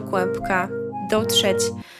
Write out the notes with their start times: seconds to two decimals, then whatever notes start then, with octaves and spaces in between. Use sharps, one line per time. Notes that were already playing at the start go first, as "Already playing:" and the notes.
Already playing: G#2 C3
0.13 A#4
0.39 F5
0.65 A#4
0.91 G#5
1.17 G2 A#2 A#4
1.44 A#4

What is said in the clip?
kłębka dotrzeć